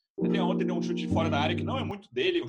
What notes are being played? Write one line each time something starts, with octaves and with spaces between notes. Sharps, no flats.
F3 A#3 D#4 G4
G2 D#3 G3 A#3